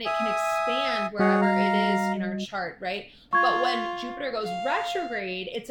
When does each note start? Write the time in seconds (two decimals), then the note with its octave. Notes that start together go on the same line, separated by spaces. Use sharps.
0.06 E5 G#5 D#6
1.19 G3 F#4 G#4 C#5 D#5 F#5
1.41 F5 A#5
3.33 F4 C#6 G#6
4.42 F5